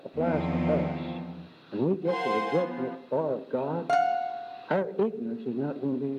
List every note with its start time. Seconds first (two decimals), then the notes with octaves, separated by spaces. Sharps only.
0.17 E2 D#3 F3 C4
2.07 A#4 C5 F5 F#5 G#5 C6
2.55 F3 B3
3.90 F5 F#5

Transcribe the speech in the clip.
applies to us. When we get to the judgment bar of God, our ignorance is not going to